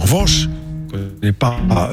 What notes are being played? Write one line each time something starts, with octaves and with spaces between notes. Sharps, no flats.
D#3
F#3
F3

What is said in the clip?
revanche, qu'on n'ait pas